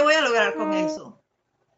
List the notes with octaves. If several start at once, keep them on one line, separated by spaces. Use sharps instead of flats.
A#4
D#4